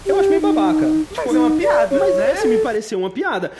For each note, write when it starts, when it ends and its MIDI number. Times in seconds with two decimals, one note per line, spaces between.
0.06 0.40 67
0.41 1.01 63
1.30 1.58 63
1.63 1.85 74
1.91 2.31 73
2.40 2.63 69